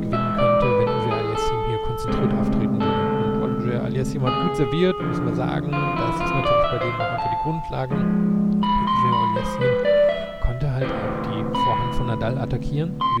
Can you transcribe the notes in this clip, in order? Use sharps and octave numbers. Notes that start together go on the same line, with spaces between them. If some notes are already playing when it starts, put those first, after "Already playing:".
Already playing: G#2 E3 G#3 C4
E5
D5
B4
A4
G#4
A4
D2 C3 G#3 C4
A4
G#4
E2 D3 F3
F4
E4
F4
D5
E5
C5
F5
A5
G#2 F3 G#3
B5
C6
B5
C5
B4
D5
E5
D2 C3 E3 B3 C5
B5
C6